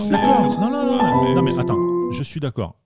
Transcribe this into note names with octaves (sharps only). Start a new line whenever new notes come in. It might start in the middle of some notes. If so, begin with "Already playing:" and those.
Already playing: G#3
A5
B3 G#5
B3 G#5
B3
A5
C3 B5
F3
F3 C6
B3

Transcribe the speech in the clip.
un- D'accord. Non, non, non. Ah, non, mais- non, mais attends. Je suis d'accord.